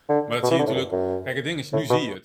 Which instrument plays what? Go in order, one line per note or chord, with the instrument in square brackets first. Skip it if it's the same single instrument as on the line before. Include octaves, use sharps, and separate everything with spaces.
[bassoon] D3
B2
E3
D3
A2
F#2
F#2
A2
B2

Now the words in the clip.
Maar dat zie je natuurlijk... Kijk, het ding is, nu zie je het.